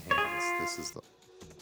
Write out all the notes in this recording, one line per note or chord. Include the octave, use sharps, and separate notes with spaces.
C#5
G#4
F4